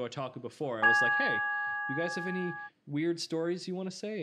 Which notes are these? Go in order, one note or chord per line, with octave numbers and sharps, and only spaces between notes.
G#5 D6 G#6 F7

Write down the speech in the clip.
Otakorp before. I was like, hey, you guys have any weird stories you want to say?